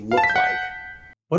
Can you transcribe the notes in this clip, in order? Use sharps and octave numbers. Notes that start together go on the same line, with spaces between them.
F5
A5
B6
G6
F#5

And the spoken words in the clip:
look like? what